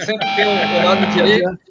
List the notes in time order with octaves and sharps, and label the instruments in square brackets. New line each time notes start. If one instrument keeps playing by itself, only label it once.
[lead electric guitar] G#2 G5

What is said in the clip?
Sempre tem o, o lado direito.